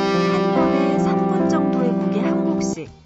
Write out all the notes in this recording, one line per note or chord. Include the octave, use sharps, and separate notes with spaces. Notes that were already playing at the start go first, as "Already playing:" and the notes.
Already playing: F3 G3 C4 E4
F3
C4 E4
F3
C4 E4
F3
C4 E4